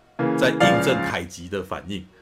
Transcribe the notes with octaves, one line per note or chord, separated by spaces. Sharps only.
C#3 E3 A#3
C#2 C#3 F3 D5 F5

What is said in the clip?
在印证凯吉的反应，